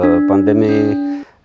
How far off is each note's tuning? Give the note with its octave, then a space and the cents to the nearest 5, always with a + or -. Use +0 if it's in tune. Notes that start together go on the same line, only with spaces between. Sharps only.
D4 -10
D4 -45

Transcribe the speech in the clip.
pandemii, Eh,